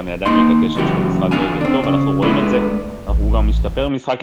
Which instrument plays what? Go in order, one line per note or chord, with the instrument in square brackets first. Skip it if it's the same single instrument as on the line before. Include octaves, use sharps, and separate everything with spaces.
[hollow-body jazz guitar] A#3 D#4 C6
C#2 F#2 E3 B3 F#4 G4
E2 D3 B3 F5 G#5
C4 D4
C#3
G#3 A3 B3 D4 E4 B4
[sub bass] A1